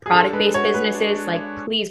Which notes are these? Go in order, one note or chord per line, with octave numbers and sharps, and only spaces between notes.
G#4
D4 A4
G#3 B4
F#4 C#5
G#3 B4
D4
D4
D4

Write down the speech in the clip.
product based businesses. Like, please,